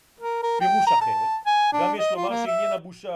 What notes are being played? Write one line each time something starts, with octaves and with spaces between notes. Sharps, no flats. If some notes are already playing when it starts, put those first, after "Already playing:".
A#4
A#4
G5
A#5
A5
G#5
D4
D#5
F4
A#3
E5